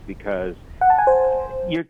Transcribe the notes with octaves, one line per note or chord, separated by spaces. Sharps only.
F#5
A5
G#5
C5